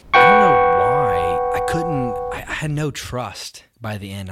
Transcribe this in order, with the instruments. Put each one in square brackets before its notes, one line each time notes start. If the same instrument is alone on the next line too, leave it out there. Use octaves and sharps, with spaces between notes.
[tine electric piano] B4 F#5 G5 C#6